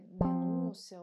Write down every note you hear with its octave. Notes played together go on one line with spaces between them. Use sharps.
F3 C4